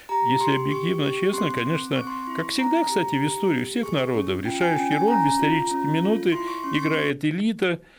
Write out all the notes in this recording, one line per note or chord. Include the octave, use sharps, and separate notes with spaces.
G4 A#5
G4 C6
G4 C#6
G4 C#6
C4 C6
C4
C4 C#6
C6
C#6
E4
C4 A#5
G4
G4
G4
G#4 C#6
C#4
F4 G5
G#5
C#4 G5
G#5
C#4 A#5
F4
C#4
F4
E4 C6
C#6
C#4 C6
C#6
A#3 C#6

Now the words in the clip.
если объективно, честно, конечно, как всегда, кстати, в истории всех народов, решающую роль в исторические минуты играет элита,